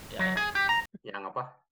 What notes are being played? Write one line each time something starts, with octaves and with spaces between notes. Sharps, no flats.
F#3
G#4
G4
A#5